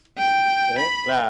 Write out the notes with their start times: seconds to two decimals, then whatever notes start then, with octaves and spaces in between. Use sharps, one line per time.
0.18 G5
0.78 B5